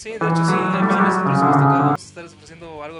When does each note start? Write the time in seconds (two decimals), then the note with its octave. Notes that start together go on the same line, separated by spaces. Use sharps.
0.21 E3
0.48 F#3
0.74 G3
0.82 A3
0.90 G3
1.00 F#3
1.26 C#3
1.42 D3
1.53 C#3
1.79 D3